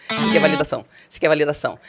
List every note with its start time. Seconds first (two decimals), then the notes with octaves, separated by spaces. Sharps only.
0.11 A3
0.17 D3
0.24 G3
0.31 C#4